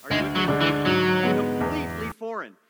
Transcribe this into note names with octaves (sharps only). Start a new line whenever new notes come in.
D2 G#3
F#3
D3 G#3 D4
E3
G#2 F#3
G#3 B3
E2